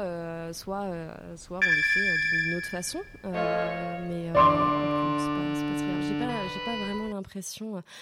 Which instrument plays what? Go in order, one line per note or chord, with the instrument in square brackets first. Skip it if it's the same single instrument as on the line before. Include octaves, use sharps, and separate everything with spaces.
[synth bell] G#6 A6 D7
[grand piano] A3 F4 [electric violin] C#5 [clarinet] D#5 [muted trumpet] F5
[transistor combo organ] D3 [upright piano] D5 C6 D6
[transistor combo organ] B4